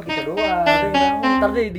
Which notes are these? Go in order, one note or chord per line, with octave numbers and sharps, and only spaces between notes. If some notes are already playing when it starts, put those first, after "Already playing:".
D#4
D#4
D4
C#4
C4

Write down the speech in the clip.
kita doang. Ada yang tahu. Ntar deh